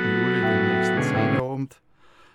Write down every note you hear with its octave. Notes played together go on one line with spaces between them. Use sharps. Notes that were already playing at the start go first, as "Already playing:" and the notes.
Already playing: F#3 B3 F#4 A4
A2
B2 D3 G#3 C#4 G#4
A2